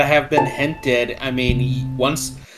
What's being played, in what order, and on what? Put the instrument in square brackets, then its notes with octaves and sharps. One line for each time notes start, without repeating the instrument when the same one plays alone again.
[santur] A5
[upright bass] C3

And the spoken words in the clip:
have been hinted, I mean, once